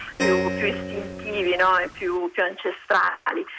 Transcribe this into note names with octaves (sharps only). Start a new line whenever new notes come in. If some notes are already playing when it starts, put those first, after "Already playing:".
F#2 C5 A#5